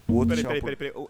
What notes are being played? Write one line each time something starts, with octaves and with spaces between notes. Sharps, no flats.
F#1 A#3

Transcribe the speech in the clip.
O outro Peraí, chama peraí, peraí, peraí.